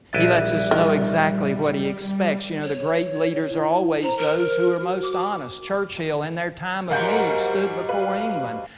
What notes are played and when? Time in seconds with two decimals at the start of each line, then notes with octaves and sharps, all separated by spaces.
0.13 A#1 G3 E4 D#5 E5 F#6 A6
0.71 D#3
2.63 C#5
3.50 E4
4.03 C5 A#5
4.18 A#4
4.81 F#4
5.03 D6
6.90 G#2 F#3 G3 A#4 F5 F#5 G6
7.89 B4 F5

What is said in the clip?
He lets us know exactly what he expects. You know, the great leaders are always those who are most honest. Churchill, in their time of need, stood before England.